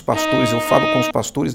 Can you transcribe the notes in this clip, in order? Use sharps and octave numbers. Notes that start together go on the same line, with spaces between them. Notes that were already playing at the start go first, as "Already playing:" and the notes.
D#4
D#4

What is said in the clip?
pastores, eu falo com os pastores